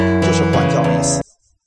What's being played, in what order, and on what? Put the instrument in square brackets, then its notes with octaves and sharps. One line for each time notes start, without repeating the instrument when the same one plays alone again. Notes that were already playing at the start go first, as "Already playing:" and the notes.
Already playing: [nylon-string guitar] F#2 E4
E3
C#3
E2